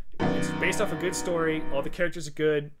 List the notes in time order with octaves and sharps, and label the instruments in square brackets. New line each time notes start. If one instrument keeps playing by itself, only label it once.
[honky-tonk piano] F#2 D#3 B3 D4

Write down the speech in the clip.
it's based off a good story. All the characters are good.